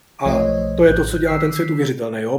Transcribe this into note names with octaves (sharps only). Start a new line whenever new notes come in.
B1 F3 A3 C5 C#5 D#5
A1 F#6 G6
D#3 E6 B6 C7